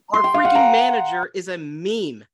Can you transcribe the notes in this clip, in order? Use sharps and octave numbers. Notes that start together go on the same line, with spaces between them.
C6
G5
F5
F#5
A#5